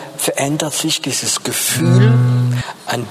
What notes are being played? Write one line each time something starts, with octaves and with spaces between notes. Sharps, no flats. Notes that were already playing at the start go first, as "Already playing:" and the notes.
B2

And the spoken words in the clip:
verändert sich dieses Gefühl, ein